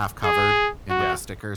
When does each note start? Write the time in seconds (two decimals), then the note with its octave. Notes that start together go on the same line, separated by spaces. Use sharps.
0.24 G#4
0.90 F#4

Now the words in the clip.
half covered in like Yeah. a sticker.